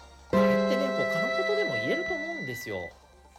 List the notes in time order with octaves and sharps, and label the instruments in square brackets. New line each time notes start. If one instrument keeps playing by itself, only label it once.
[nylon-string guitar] G3 G#4 [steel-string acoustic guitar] C5 [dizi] E5 [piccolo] B6